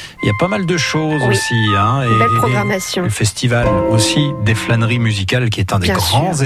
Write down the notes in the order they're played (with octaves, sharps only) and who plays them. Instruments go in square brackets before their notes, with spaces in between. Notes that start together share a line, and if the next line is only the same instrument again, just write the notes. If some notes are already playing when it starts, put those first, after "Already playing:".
[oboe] C6
C5
A5
D#6
D#6
C6
[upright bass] F#3 D#4 [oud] C#4 E4 [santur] C5 A#5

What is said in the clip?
il y a pas mal de choses Oui. aussi. Hein, Une belle programmation. Le festival aussi des flâneries musicales, qui est un des Bien grands sûr.